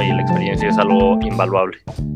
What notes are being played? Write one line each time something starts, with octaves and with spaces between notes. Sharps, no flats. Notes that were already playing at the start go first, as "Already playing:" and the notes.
Already playing: C3 F3 A5
A3 G5
F3 A5
D3
A5
A3
A5
A3 G5
A3
A#2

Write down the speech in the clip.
Y la experiencia es algo invaluable.